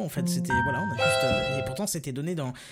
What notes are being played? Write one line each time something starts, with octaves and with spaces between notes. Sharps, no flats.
F3
F2 G#2 A#5 G6
C5 E5 G5 F6
F#2 A2